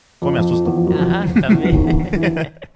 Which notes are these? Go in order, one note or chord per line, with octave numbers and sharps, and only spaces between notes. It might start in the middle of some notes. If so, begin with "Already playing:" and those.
F2 F3
F2 F3
F2 F3
E2 E3
F2 F3
F#2 F#3
F2 F3
E2 E3
D2 D3
D#2 D#3
E2 E3
E3